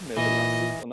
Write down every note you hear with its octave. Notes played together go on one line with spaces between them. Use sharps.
A#2 E3 D#5